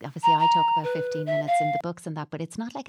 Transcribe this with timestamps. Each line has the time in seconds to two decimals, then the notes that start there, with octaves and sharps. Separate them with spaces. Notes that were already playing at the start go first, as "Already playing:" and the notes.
0.23 A#5
0.39 A#5
0.84 B4
1.26 E5
1.47 F5